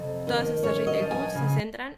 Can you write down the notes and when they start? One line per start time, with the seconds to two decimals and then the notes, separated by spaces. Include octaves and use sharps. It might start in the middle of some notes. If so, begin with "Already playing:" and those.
Already playing: F2 C3
0.27 D#3
0.63 C#4 C#5
0.87 D#5
0.99 F3
1.11 G#5
1.35 C#3